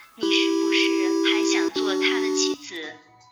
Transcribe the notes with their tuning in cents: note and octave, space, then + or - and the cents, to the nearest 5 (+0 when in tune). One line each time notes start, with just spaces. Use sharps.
E4 +0 G4 +0
D4 +0 F#4 +30